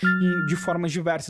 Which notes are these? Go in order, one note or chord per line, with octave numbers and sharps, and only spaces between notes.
F#3 F6 A6